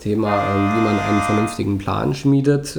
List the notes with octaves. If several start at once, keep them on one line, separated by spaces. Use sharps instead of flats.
D4 D#4 D5 F5 C6 D#6